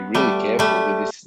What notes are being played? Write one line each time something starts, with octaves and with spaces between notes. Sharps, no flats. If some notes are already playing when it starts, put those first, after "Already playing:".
Already playing: B3
G3 A3
G3 A3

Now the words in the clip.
really careful with this